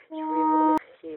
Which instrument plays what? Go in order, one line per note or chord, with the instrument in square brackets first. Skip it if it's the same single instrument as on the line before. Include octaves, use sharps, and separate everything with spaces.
[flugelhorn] D#4